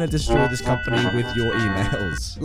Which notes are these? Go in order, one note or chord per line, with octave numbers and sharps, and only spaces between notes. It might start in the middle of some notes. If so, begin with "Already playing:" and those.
Already playing: F#7
A#2
B2 F#6 B6 E7
B2
A#2
G2 G6 B6 F#7
F#2
G2
B2
G2 C#6 F#6 A#6
G2